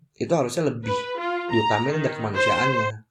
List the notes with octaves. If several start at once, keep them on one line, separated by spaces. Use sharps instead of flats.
B4
F4
A#5
D#3
C5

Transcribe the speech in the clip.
itu harusnya lebih diutamain ada kemanusiaannya.